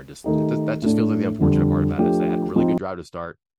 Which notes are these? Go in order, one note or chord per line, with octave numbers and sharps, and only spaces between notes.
D#3 A3 D#4 G4
A2 A3 D4
F2 D3 G3 D4
F3 A3 D4 G4
F3 C4 D#4